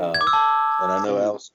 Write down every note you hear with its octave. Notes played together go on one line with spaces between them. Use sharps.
G#6
D6
E6
A5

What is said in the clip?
Uh, and I know, Mm.